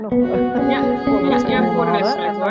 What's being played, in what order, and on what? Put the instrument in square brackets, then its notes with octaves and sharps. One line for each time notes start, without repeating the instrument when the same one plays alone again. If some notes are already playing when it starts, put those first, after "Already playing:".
[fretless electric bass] B3
[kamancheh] F#4
[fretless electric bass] B3
[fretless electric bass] C#4 [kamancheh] G#4
[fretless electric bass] B3
[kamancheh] G#4
[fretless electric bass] C#4
[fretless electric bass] B3 [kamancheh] G#4
[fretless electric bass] A3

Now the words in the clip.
Nog ja. voordat ja, ze ja, voor de wedstrijd en, hoor.